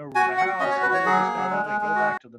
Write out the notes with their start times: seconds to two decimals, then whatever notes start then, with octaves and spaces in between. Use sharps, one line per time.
0.15 F#4 G#5
0.30 F#4
0.38 F#5
0.45 F#4
0.60 C#4 D#5
0.72 C#5
0.75 F#4
0.82 B4
0.90 F#4 C#5
1.06 F#3 G#4
1.20 A#3
1.36 F#3
1.50 G#3
1.65 G#3
1.81 G#3
1.95 F#4